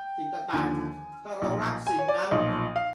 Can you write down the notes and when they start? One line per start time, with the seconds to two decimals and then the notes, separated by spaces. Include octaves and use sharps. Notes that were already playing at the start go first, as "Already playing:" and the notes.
Already playing: G5
0.52 D#2 D3 F3 G#5
1.42 B1 A#2 F3
1.87 G#5
1.99 C#5
2.08 D5
2.31 B1 A#2 F3 D#5
2.76 F5